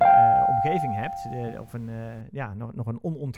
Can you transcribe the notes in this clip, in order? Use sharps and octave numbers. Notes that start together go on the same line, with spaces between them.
F5 G5